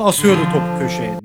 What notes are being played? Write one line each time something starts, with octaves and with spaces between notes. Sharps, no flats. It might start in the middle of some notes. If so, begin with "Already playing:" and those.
D3
C3
D3
F3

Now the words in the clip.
asıyordu topu köşeye.